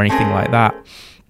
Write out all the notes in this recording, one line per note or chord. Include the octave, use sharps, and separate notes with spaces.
A3 C4 C#4 G#4 A#4